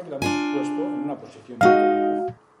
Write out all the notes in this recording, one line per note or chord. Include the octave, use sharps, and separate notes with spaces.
D4 F4 G#5
G#3 D#4 F#4 F5